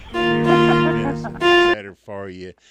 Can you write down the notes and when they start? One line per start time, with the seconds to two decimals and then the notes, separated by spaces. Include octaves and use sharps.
0.14 D#3 A#3 F4
0.46 F4
1.42 F4